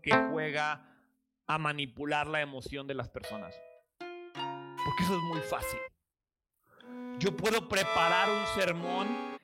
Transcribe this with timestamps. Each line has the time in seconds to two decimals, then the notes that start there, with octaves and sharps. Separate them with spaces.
0.11 A3 C4
3.24 B4 D#5 E5
4.00 F4
4.35 C#3 F4 A#5
4.78 B5
5.32 G#4 C5
5.61 A2 C5
6.84 B3
7.82 A4 E5 B5 D6
8.79 B3 C#4 G4 G#4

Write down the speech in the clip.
que juega a manipular la emoción de las personas, porque eso es muy fácil. Yo puedo preparar un sermón